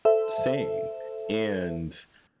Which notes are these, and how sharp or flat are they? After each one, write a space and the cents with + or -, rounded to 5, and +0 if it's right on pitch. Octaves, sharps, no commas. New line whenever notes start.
A4 +0 C5 -15 E5 +10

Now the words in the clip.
saying, and